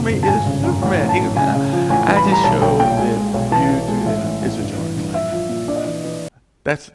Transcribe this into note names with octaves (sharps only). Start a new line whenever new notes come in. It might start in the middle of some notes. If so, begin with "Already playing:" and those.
Already playing: F2 C3 D#3
G1
A5
G#1 G#5
C#3
F#2
A1
A1
A5
A2
C#3 G#5
C#3
F3
A1 G#5
E3
B5
G3
A#5
B1 A5
B1 G5
A#2 G5
G#3 G#5
G#3
B1
E3 A5
E3
G#3
A1 E5
A1
A1
G2
E3
G2
A#1 E5
F3
A#2
D4 D5
D#5
E3 D5
E3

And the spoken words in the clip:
me is Superman. He goes, now I just show the, you to them is a jar of clay. That's,